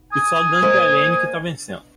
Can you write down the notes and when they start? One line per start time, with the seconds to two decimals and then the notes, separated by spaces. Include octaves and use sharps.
0.12 G#5 D#6
0.62 A#3 C5 D#5